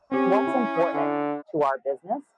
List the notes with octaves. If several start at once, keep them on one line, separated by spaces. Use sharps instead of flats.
C4 C#4 G4
E4
D3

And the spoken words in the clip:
what's important to our business,